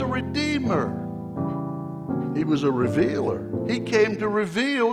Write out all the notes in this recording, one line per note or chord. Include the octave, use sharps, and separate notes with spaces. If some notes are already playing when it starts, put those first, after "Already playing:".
Already playing: F2 C3 F3 G#3
A2 E3 G3 B3
C#3 E3 G3
C3 D#3 F#3 A#3 C#4
G#2 F3 A3 D4 F4
A#2 F3 A3 C4 E4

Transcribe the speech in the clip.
a redeemer. He was a revealer. He came to reveal